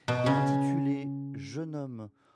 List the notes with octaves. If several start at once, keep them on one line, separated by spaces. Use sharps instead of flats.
B2
C#3